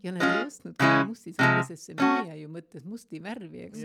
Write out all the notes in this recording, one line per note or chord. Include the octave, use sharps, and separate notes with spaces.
G#3 C#4 F4
C#3 E3 G#3 C#4 E4
C3 F3 G#3
A3 C#4 F#4